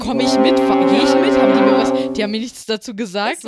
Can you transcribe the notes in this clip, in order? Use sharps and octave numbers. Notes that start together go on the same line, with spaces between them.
C3 C4 C#4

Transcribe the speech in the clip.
komm ich mit? Gehe Ja, ich mit? Haben die mir ja. was, die haben mir nichts dazu gesagt, so.